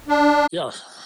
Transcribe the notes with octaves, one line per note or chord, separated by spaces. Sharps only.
D4